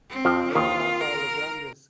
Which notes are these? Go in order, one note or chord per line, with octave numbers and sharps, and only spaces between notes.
C4
F2 F3
D#2 D#3 F4
A#4